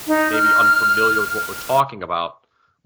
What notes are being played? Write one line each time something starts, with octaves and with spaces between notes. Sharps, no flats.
D#4
F6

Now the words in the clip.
maybe unfamiliar with what we're talking about,